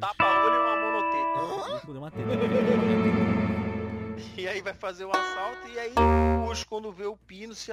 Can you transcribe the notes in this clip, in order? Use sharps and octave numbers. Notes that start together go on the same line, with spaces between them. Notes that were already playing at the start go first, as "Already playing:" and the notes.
E4 D5
F2 A2 F#3 G#3 A#3 A4
F#4
D#2 A#3